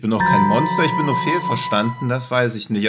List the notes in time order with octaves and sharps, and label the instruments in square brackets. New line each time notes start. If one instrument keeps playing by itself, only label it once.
[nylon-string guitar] D3 F3 F#3 [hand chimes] A#5 G6 A6 [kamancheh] B5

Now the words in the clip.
bin noch kein Monster, ich bin nur fehlverstanden, das weiß ich nicht.